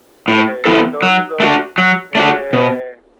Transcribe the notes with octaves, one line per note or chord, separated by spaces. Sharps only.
A2
E3 B3 E4 A4
F#3
A3 D4 F#4
F#3
A3 D4 F#4
B2